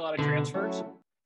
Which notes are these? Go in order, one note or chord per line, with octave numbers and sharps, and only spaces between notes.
B2 D3
F#3 A3 C#4 E4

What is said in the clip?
lot of transfers.